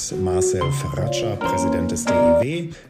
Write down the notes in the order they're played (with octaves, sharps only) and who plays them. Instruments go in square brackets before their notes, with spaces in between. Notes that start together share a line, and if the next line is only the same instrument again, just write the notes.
[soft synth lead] F#4
[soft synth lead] C#3 [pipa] C6
[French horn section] F4 C#5 D5
[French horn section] E3 C#4 C#5 [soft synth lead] A#3 [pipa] A#4 C5
[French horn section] B2 D3 [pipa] G#3 A#4 [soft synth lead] B3 [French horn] D5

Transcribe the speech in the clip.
Marcel Ferraccia, Präsident des DIW,